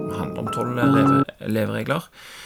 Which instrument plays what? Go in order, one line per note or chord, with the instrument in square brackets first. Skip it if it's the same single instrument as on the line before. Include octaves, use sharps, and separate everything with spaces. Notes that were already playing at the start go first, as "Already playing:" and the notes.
Already playing: [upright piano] D#3 F#3 A3 D#4 D#6
E6
C#3 F#3 C#4 E6
D#6
E6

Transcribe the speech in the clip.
handler om tolv leveregler.